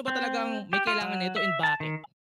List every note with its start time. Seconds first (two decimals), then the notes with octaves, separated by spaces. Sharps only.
0.08 C4
0.73 G4
0.87 F4
1.01 F#3
1.36 E5
1.63 A5
1.80 D#3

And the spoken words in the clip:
ba talagang may kailangan nito and bakit?